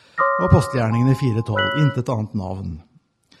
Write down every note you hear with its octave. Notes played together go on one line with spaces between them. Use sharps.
C#5 C6 D6 D#6 F6 A#6
G#5 C6
C#5 B5 E6 F#6 B6 F#7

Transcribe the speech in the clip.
og apostelgjerningene 4.12. Intet annet navn.